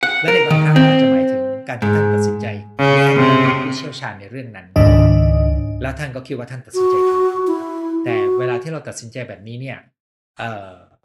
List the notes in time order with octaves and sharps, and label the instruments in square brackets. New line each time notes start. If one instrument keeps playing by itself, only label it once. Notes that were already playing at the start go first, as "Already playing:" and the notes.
[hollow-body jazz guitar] F#5
A#4
D#3
C4
G#2
[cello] C#3
C3
[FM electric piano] C#2 G#2 D#3 D4 D#5
[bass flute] F#4
E4
F#4